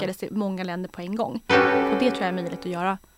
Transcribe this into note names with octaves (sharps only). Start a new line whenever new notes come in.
C#4 F#4 G4 A4 B4